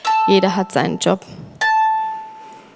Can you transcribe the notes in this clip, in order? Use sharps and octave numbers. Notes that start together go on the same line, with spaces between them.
A5 E6
A5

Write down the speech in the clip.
jeder hat seinen Job.